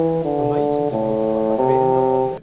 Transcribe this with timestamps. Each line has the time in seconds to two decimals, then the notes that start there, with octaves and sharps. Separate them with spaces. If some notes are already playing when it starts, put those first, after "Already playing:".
Already playing: E3
0.25 D3
0.92 A2
1.58 C3